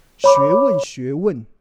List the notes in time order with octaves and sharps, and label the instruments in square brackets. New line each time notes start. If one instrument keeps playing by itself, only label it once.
[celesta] C#5 B5 D6